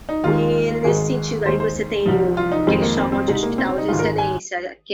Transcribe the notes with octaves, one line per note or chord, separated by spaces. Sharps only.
D#4
D#2 D#3 G#3 F4
G#1 G#2 D#3 G#3 G#4
D#2 D#3 G#3 C5
C5
C2 C3 F3
F4
D#4
F2 D#3 G#3 C4
A#3
C4
C4
C2 C3 G#3 D#4
A#3
C4
C4
D#4
G#1 G#2 G#3 F4
A#4
G#4
G#5